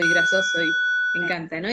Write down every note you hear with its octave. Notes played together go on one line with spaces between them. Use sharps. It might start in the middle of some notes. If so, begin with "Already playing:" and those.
F#6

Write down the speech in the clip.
y grasoso, y me encanta, ¿no?